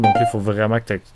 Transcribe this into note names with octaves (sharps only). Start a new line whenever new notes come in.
G5
F5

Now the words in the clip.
Donc, il faut vraiment que,